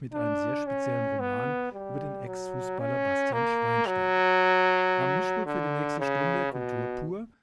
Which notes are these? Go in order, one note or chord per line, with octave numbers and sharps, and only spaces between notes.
D4
C#4
B3
G3
F#3
C#4
A#3
F#3
D3
C#3
B2